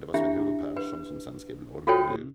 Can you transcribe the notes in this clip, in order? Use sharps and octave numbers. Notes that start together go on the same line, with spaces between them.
D4 E4 G4 E5
B4
F4 F#4 A4 C5 C#5 G5